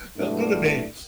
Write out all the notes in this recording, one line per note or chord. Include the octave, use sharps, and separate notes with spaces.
G2 B2 A3 B3 D4 E4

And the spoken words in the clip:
Então, tudo bem,